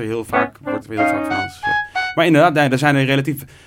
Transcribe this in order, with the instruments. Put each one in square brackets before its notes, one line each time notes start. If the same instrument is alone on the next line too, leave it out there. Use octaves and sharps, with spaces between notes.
[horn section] B3 C#4
C4 D4
[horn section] C#4 D#4 [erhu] F5
[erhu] F#5
G#5
F#5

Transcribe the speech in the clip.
er heel vaak, wordt er heel vaak van alles gezegd. Maar inderdaad, nee, er zijn er relatief,